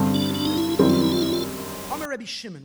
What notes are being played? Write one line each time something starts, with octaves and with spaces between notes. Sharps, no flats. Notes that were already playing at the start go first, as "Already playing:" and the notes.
Already playing: G2 D3 G3 C4
D4
D4
D#4
E4
F#2 D#3 G3 C4 E4
F4
E4
F4
E4
F4